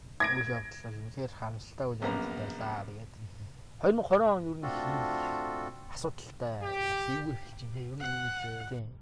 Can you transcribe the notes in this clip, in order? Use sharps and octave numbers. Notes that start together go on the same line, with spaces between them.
G#6 A#6 D7
A#1 F#2 A#3 B3 A#5
A3 C4 D4 F4 F#4 A4
G4
F#5